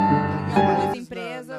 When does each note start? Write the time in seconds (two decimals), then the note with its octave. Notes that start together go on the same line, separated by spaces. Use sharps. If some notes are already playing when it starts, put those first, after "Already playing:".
Already playing: G2 A5
0.10 D3
0.56 G3 G#5